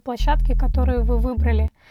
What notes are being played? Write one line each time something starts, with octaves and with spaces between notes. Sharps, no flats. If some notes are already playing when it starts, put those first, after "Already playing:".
E1
C#2
G#1
D2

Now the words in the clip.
площадке, которую вы выбрали.